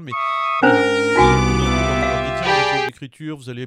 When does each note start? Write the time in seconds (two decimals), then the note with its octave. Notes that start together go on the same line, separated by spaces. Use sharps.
0.13 E5 C#6 D#6
0.63 C#4 D4 A#4 C5
1.16 C2 B3 D#4 F#4 G#5 D6
1.64 F4 G4 E5
2.03 F5
2.46 G4 G#4 D5 A5 B5